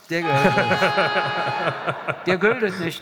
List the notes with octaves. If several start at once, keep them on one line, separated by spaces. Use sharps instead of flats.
G#4